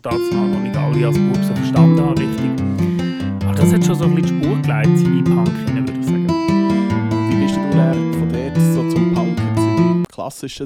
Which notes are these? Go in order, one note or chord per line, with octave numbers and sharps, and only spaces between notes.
F4
G3
D4
D3
F4
G3
A3
C3
E3
D2
A3
C3
G2
F3
C4
G2
G2
F3
D3
F3
C4
D3
D3
F3
C3
F3
A3
C3
C3
F3
E4
G3
A#3
A2
E4
G3
D4
E3
A#3
E2
D4
E3
E4
F3
A#3
A2
E4
F3